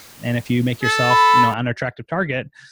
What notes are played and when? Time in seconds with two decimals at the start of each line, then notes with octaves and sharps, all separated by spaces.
0.83 A4
1.10 B5